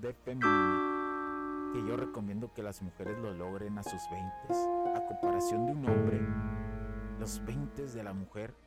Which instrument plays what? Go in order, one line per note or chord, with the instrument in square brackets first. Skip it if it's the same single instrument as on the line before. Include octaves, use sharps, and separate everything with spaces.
[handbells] D4 F#4 D6 E6 G6 B6
[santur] C5
G#5
F4
F#5
F4
[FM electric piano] G1 G#3 [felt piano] A2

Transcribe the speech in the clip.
de femenina, que yo recomiendo que las mujeres lo logren a sus 20, a comparación de un hombre, los 20 de la mujer